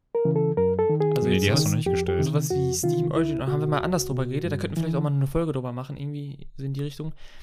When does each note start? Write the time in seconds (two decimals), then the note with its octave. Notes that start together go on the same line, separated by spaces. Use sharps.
0.15 A#4
0.25 C#3 E3
0.36 A4
0.57 F#2 A#4
0.79 A4
0.89 D#3
1.00 G#4
1.22 F#2
1.54 D#3
1.86 F2 G4
2.08 G4
2.19 C3 D#3
2.50 F2 F#4
2.83 C3 D#3 F4
3.15 C#2 E4
3.47 B2 F#4
3.80 C#2
4.12 B2
4.45 G2
4.77 E3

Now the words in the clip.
Also nee, jetzt die hast du sowas- noch nicht gestellt. sowas wie Steam Origin, da haben wir mal anders drüber geredet, da könnten wir vielleicht auch mal eine Folge drüber machen, irgendwie so in die Richtung.